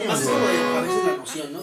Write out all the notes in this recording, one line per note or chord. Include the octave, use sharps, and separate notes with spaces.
G#3 B3 C#5
F#4